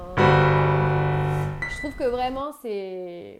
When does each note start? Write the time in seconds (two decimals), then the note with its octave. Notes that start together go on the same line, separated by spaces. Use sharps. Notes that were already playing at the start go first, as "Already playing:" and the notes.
0.17 G1 G3 F#4 B4 C5 B5
1.62 B6